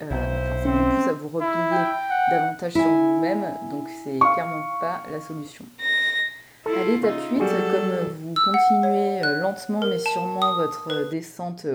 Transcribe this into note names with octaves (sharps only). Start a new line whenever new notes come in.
B1 E4 C5
C4 C#4
E4
G5
F#5
E4 G#5
F5 C#6
A#6
E4 F4 A4 A5
C#3 D#4 F4 E5
F#3 G3 F#4 G#4 A4
E6
F#5
C#5
F#6
A#4
A5
D#6
B4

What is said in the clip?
euh, enfin ça vous pousse à vous replier davantage sur vous-même, donc c'est clairement pas la solution. À l'étape 8, comme vous continuez euh, lentement mais sûrement votre descente